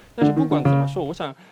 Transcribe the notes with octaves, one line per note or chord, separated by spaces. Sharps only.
D3
D#3
D3
C#3